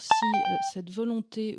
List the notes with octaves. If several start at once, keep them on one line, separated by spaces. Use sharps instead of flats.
A5
A#5
G5
G5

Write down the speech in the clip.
si euh, cette volonté